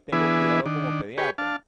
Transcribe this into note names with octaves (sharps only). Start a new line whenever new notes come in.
E3 B3 D4 E4 G#4 B4
D#3 D4
G4 G#4 B4 C#5
D4 F5 A5